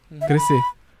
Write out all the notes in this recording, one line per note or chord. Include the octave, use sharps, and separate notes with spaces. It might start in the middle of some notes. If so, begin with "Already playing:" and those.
E5
F#5
B5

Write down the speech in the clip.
Uhum. Crescer.